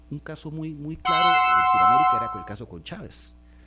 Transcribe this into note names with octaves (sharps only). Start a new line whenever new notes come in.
F#5 C6 E6